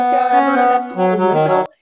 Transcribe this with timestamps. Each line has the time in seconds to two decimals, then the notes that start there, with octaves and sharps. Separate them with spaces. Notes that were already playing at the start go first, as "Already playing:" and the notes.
Already playing: B3
0.32 C#4
0.54 B3
0.96 F#3
1.18 F#3
1.32 D#3
1.46 F#3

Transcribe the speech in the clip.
ser a oradora da turma. Então,